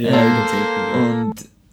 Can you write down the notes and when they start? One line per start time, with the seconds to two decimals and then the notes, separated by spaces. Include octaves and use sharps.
0.13 A#3 A4 C5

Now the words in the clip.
Ja, ähm, irgend so etwas. Ja. Und,